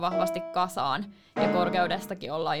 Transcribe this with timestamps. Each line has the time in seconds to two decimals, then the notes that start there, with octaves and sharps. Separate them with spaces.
0.11 E4
1.36 A#2 D3 G#3 D#4 G#4 A4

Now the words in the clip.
vahvasti kasaan. Ja korkeudestakin ollaan